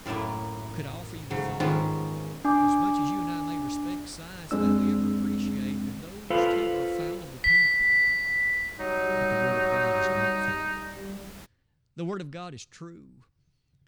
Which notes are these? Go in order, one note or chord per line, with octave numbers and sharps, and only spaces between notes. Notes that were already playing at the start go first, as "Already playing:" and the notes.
F#2 A2 A3 A#3 E4
G#2 C#3 F#3
G#2 D#3 F3 B3 C#4 F4
D4 G#5 D6
F#2 G#3 C4 D4 E6
F4 A4 B4 C5 F5
B6
F#3 G3 D#4